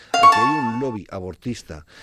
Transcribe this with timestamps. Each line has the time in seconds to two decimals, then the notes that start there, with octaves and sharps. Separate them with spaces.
0.14 F5
0.23 C#6
0.32 A5